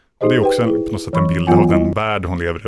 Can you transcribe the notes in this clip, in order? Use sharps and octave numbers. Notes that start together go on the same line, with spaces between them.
D#4 G4 G#4 C5 D#5
G4 B4 G5
E4 G#4
E3 F#3 B5 C#6
E3 F#3 B3 F4 F#5 G#5
G3 E4 D#5